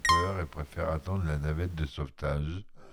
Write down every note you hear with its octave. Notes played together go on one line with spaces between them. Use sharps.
C6 A#6